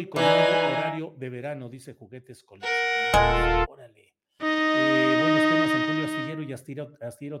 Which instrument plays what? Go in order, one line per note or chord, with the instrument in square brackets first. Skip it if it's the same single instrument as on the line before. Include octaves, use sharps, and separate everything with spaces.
[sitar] E3 [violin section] D#4 G#5 A#5 [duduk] B4 [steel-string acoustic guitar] D5
[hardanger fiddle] A#4 F#5
[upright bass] D#1 [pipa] G#3 [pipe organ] F4 A4
[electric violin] D#4 D#5